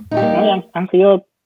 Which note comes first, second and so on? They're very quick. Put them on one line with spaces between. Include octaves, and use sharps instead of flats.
D#4 A3 G4 G3 A#3